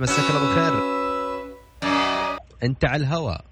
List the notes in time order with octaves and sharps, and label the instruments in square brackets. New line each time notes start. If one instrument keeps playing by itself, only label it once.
[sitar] C#4 F#4 [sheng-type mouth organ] B4 E5 E6
[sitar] F#2 [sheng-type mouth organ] D5 D#5 G#5